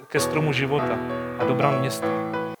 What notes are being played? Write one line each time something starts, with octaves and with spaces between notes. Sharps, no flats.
E2 B2 C#5
E2 B2 E5
C#5
A2 E3 B4
E5
C#5
A2 E3 C#5
B4